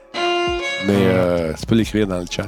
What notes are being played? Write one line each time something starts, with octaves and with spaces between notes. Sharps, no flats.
F4
C#5
A#2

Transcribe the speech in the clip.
Mais euh, tu peux l'écrire dans le chat.